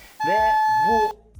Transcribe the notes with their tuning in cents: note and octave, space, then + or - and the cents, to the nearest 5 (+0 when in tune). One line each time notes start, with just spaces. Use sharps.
A5 -30